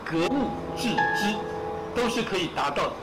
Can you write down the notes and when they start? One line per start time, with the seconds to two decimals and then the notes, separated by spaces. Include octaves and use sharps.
0.12 F2 E3
0.98 G#5 A5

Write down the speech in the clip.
格物致知，都是可以达到